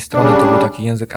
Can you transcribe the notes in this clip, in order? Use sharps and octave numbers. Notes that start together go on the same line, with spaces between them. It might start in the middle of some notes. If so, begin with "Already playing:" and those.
C#3 G3 D4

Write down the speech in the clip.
strony to był taki język